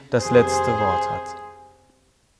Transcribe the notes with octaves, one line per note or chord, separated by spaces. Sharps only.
F2 C3 D#3 G#4 C5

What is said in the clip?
das letzte Wort hat.